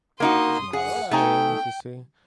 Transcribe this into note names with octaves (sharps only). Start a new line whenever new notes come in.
A#3 D#4 F#4 C6 D#6
G#4 F#5
A3 D#4 G5 G#5